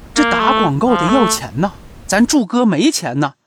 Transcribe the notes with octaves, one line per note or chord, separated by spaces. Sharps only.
A#3
A3
F3
A3